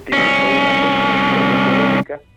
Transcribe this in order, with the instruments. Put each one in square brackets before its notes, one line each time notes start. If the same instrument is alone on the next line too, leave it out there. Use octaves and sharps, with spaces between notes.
[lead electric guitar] C2 C#4